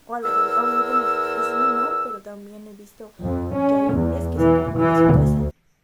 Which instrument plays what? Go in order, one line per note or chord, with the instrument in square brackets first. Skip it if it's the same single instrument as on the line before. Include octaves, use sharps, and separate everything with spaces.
[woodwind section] E2 A#4 E6
[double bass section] F2
C#4
E2
E3
E3
D2